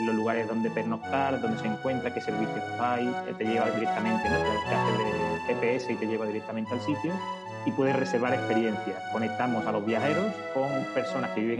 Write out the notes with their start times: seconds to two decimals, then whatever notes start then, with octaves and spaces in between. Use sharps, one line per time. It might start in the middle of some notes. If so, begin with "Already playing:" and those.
Already playing: A5
0.22 A2
0.62 E3
1.02 F#2 F#5
1.43 C#3 E3
1.83 F#2
2.23 C#3 E3
2.64 G#2
3.04 F#3
3.43 G#2 F#5
3.63 E5
3.83 F#3 F#5
4.04 A5
4.23 E2 G#5
4.44 B5
4.64 B2 F#3 A5
4.84 B5
5.04 E2 A5
5.44 B2 F#3
5.85 G#2
6.24 F#3
6.65 G#2 B5
6.92 A5
7.06 F#3 A5
7.18 B5
7.45 A2 A5
7.85 F#3 G#5
8.25 A2 F#5
8.66 F#3
9.06 G#2
9.46 E3
9.86 G#2 E5
9.97 F#5
10.07 E5
10.27 E3
10.67 G#2
11.08 F#3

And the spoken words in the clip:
los lugares donde pernoctar, donde se encuentra, qué servicios hay, eh, te lleva directamente, ¿no? Te, hace de GPS y te lleva directamente al sitio y puedes reservar experiencias. Conectamos a los viajeros con personas que viven